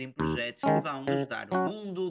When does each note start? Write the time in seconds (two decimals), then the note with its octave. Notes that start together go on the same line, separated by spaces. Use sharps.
0.20 D#2
0.63 D#3 G#3 C#4
1.07 C#3
1.52 F#3 C#4 F#4